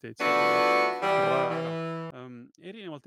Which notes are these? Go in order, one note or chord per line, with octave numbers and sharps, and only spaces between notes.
F3 A3 B3 D4 E4 F#4
E3 G3
E3